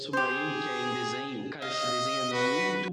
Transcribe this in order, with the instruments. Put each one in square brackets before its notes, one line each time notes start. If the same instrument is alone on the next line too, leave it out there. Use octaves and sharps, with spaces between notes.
[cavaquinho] G4 C5 [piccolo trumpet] G#4
[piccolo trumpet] D#5 [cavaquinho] F5
[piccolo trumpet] F#4 [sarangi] B4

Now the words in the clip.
Submarine, que é em desenho. Cara, esse desenho é muito